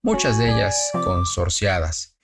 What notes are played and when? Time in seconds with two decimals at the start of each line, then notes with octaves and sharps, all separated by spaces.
0.14 C#4 F#4 G#5
0.47 C2 G#4 D5 D6
0.94 C3 F3 C4 D6